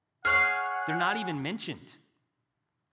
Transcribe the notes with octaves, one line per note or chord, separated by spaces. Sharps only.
G#4 C#5 F5 F#5 F6 F#6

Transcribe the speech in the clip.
They're not even mentioned.